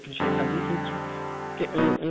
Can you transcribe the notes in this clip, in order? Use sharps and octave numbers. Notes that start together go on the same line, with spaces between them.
F2 D3 G3
B2 F#3 B3 D#4